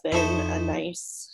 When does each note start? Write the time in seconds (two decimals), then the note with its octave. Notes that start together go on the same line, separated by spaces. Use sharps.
0.12 F2 F3 D#4 E4 A4 C5 C#6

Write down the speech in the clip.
been a nice